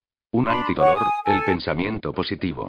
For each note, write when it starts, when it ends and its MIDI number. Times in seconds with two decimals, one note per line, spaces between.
0.46 0.67 62
0.46 0.67 83
0.46 0.67 84
0.79 0.91 73
0.79 0.91 78
0.79 0.91 85
0.95 1.17 80
0.95 1.17 87
1.24 1.51 69
1.24 1.51 80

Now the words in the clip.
Un antidolor, el pensamiento positivo.